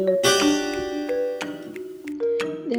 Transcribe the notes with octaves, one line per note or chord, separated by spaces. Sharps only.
F#4 G4 D5